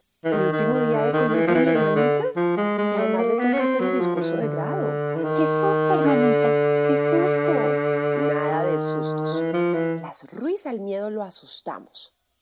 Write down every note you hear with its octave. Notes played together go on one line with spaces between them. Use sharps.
E3
D#3
D#3
D#3
D3
D#3
D#3
E3
F3
E3
E3
D#3
D3
F3
G#3
G#3
A3
A#3
B3
C#4
C4
F#3
F3
F3
E3
D3
E3
D#3
D3
D#3
E3
F3
E3